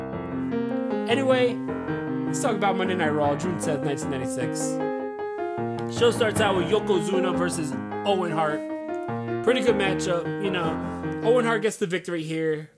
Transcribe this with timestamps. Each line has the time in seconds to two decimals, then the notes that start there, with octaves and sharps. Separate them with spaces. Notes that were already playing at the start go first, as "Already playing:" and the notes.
Already playing: C2
0.13 F2
0.32 C3
0.51 A#3
0.71 C4
0.90 G#3
1.10 A#2
1.29 C3
1.49 C3
1.68 F1
1.88 D#3
2.07 C3
2.27 D#3
2.46 A#3
2.66 A#3
2.85 G#2
3.05 G#2
3.24 A#1
3.43 G#2
3.63 C4
3.82 D#3
4.02 F2
4.21 C4
4.41 D#3
4.60 C4
4.80 G#4
4.99 G#4
5.19 G#4
5.38 F4
5.57 A#2
5.77 A#2
5.96 A#1
6.16 G#2
6.36 A#1
6.55 C2
6.75 G#3
6.94 G#3
7.13 C4
7.33 F2
7.52 C3
7.72 G#2
7.91 G#4
8.11 G#3
8.30 D#4
8.50 D#4
8.69 D#4
8.88 F4
9.08 A#2
9.28 F4
9.47 C4
9.67 D#2
9.86 D#3
10.06 D#3
10.25 D#3
10.45 F1
10.64 F2
10.84 F2
11.03 D#3
11.22 D#3
11.42 D#3